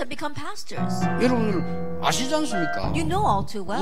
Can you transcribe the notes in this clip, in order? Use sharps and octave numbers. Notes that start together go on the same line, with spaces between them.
B2 F3 F#3
F1 E2 F3 C4 G4 A5
B2
C7 C#7
D#4
D#5 F5 G#5 D#6 G6 B6
G1 C#2 D3 F3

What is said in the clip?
have become pastors. 여러분들 아시지 않습니까? You know all too well.